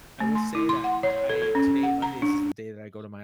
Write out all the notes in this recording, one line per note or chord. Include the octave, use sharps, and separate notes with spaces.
A3
C6
E4
C6
F#5
C#5
A4
A4
C#4
F#5
A#5
D4